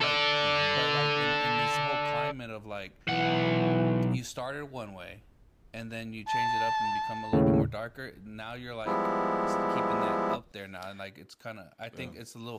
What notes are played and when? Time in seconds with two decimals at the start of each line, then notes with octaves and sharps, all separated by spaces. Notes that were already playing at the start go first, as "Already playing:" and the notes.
0.01 A4 D5
3.08 B1 E3 F#5
6.28 A5
7.33 D#2 A2 C#3
8.86 F3 G3 G#3 B3 E4